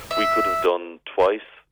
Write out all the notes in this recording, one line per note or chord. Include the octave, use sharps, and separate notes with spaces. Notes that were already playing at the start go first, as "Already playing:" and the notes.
E5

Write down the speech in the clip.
We could have done twice